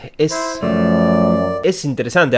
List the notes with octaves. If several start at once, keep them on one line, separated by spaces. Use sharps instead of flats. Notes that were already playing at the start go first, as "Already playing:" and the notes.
E4 C5
F#2 F3 A3 D5